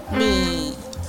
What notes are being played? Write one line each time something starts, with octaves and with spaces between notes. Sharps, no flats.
C4